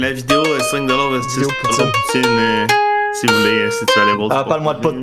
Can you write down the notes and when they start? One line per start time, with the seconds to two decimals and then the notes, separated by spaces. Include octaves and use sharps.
0.30 D#5
0.44 C#5
0.59 D#5
0.89 C#5
1.49 C5
1.64 C#5
1.79 D#5
1.94 C#5
2.09 A#4
2.23 A#4
2.69 G#4
3.28 A#4
3.88 C5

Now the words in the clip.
la vidéo 5$ euh, versus Poutine. Poutine euh, si vous voulez, euh, si tu veux aller voir. Ah, parle-moi de pas de